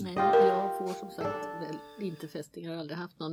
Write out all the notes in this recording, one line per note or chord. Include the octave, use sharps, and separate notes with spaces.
F4 G4 D#5
A#4
D4 A4